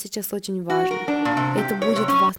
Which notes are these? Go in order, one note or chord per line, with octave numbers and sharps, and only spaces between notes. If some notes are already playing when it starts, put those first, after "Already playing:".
F#4
A#4
D4
A#2
C3
G4
C#5
C3
C#4